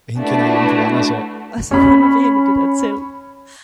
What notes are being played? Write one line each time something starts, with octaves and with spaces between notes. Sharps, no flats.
A3 D4 E4 F#4 B4
C#4 B5